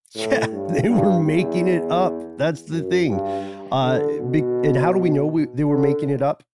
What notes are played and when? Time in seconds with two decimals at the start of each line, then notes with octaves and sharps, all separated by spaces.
0.15 A2
0.52 G2
0.88 G2
1.25 E2
2.72 F#2
3.09 G2
3.82 D3
4.19 B2
5.66 D3